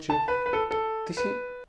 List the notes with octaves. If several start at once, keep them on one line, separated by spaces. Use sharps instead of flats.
A5
B4
B4
A4
A4
B4